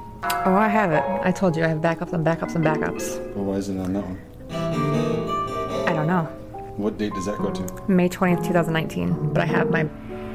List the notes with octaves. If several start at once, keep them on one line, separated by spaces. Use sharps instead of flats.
E3 F#3 F5
C#5 G#5 A#5
A#3 D#4
E4 F#4 A4
F4 F#4 C5
E3 G3 E4
D3 A#3 G4
A#2 E3 A3 D#4
D5
F#2 G4
C#3 G3 A3 C4
F#3 C#5
E3 G#3 F4 G#4
D3 D#3
G3 A#3 B3 E4 A#4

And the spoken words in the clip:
Oh, I have it. I told you I have backups and backups and backups. But why is it on that one? I don't know. What date does that go to? May 20th, 2019. But I have my